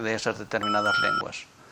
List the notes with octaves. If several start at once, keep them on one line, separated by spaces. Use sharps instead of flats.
E6
F6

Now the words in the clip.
de esas determinadas lenguas.